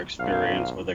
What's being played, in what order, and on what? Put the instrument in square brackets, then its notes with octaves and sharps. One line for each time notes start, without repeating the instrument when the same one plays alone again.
[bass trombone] B1 [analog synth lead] F5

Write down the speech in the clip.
experience with a